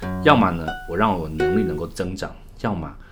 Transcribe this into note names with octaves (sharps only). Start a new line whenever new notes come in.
F#2
F#5
F#4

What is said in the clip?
要么呢，我让我能力能够增长；要么